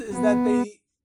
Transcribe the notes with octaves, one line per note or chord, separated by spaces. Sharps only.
B3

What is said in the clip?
is that they,